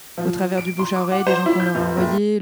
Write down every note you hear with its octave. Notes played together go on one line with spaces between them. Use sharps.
F3
D7
C6
D6
F#5
C5
E4
G6
F1
F#1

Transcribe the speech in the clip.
au travers du bouche à oreille, des gens qu'on leur a envoyés.